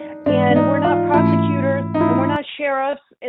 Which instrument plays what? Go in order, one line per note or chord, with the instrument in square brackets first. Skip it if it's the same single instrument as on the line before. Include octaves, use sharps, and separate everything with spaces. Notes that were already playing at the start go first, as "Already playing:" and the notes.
Already playing: [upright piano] D4 D#4
[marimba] G#2 E3 G#3 [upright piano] D4
[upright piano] D4
D#4
F4
[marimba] G#2 E3 A3 C#4 F4 [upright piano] E4
[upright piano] D#4
[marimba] G#2 E3 A3 C#4 F4 [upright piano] E4